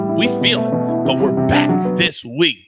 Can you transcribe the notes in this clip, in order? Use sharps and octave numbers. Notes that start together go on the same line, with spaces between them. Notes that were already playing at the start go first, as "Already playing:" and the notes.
Already playing: A2 G3
E4
B3
B2
A3
B2
E4
C3
G3
C3
D4
F#3
B3